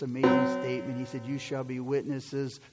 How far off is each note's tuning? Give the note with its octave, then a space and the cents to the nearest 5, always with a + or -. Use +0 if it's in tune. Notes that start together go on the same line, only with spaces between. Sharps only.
F#3 +0 C4 -35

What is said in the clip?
amazing statement. He said, You shall be witnesses